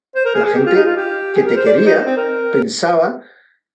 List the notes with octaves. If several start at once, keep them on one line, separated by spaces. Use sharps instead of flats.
C5
A#4
G#4
G#4
G4
F4
D#4
F4
G4
G#4
A#4
C5
D5
C5
D#4
C4
A#4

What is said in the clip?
la gente que te quería pensaba